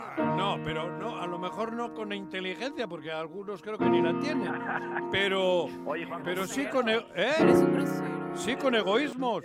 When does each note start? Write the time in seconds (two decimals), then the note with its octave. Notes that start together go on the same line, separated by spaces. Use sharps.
0.17 D#3 A#3 D#4
3.79 C3 F3 A#3
7.39 D#3 F#3 A3 C#4 F4